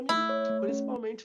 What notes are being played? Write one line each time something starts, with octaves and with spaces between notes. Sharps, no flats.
A3 E4
C#5
A3
C#4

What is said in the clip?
mim, principalmente